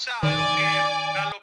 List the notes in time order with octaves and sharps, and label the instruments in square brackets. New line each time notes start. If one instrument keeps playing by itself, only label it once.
[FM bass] D#3 [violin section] D5 G#5